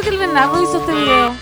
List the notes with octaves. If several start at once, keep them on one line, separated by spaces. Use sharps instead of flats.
D3 C#6
G#3
D6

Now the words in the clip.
que el Bernardo hizo este video